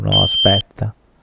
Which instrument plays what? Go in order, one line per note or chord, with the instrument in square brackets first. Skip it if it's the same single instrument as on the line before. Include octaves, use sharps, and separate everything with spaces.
[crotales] G7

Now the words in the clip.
No, aspetta.